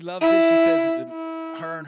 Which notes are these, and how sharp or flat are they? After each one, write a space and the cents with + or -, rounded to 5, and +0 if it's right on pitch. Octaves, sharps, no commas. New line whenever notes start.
E4 +5
E4 -25